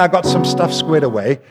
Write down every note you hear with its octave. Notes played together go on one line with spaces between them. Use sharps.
C#3 F#3 B3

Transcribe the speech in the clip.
I got some stuff squared away.